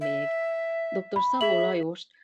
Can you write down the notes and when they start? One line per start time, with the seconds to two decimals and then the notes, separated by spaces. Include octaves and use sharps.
0.01 E5
1.16 B5
1.41 G#4 E5 F#7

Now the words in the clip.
még. Dr. Szabó Lajost,